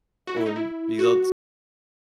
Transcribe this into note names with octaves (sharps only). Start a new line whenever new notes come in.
F#4
E4
D#4
E4
F#4